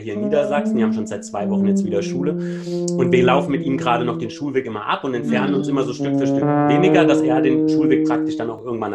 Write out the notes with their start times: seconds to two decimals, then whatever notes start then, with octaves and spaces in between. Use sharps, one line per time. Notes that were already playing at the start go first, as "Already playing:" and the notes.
0.15 G#3
0.58 A3
1.40 G3
1.83 F3
2.66 F3
3.48 E3
5.16 D3
5.99 C#3
6.41 D3
6.82 D#3